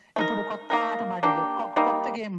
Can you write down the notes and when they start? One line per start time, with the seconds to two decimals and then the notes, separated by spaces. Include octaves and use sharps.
0.16 A3 D#4 A#4
0.70 A#3 D#4 A#4
1.23 A#3 D4 G4
1.76 G3 A#3 D#4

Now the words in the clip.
ఇప్పుడు కొత్త ఆట మాట ఇది. కొత్త గేమ్